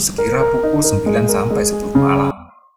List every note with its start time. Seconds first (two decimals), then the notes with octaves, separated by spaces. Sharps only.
0.18 A#4
0.40 A#4
0.63 D#4
0.84 A#4
1.06 G#3
1.29 A#4
1.50 G#3
1.72 G#4
1.95 C#3